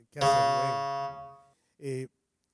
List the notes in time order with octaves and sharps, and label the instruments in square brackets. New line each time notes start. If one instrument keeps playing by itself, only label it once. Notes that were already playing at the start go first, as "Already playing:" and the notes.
[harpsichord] C#3